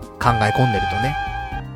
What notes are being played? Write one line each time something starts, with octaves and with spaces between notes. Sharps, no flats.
G5 G#5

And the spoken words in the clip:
考え込んでるとね。